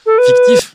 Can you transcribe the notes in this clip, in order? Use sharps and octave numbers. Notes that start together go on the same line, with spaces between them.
A4
B4